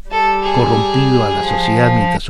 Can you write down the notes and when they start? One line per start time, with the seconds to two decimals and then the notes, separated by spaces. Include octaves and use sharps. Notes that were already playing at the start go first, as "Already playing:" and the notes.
0.11 G3 A4
0.43 G#4
1.41 F3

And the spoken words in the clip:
corrompido a la sociedad mientras